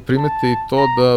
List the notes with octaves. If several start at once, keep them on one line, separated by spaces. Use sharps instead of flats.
A5
A#5